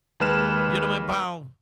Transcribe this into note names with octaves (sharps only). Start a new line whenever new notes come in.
D#2 G#3 B4 F6 E7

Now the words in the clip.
Jerome Powell